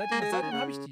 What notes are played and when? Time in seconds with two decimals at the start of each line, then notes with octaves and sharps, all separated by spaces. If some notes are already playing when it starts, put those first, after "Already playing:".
Already playing: G#5
0.11 A#3
0.21 G#3
0.32 F#3
0.42 D#3
0.52 C#3 F#5